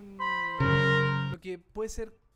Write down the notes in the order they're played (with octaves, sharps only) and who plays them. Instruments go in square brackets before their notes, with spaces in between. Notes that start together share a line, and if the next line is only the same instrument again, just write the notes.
[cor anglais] C5 [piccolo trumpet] B5
[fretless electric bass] F#2 C#3 [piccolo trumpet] A#4